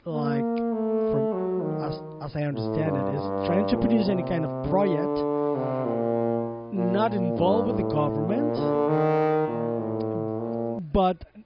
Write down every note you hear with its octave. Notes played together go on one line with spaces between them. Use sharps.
A#3
A3
F#3
D#3
A2
G2
G2
A#2
C3
D3
C3
A#2
A#2
A#2
G2
A2
A#2
D3
D#3
A#2
A2
A#2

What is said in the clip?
like from as as I understand it, is trying to produce any kind of project not involved with the government, but